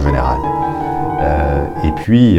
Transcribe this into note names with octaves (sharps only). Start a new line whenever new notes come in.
D#2 B5
D#2 A#5
D3 G#5
D#2 G5
D3 F#5
D#2 F#5
F#5
D#2 G5
F3
F3
D#2 G#5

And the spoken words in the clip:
générale. Euh, et puis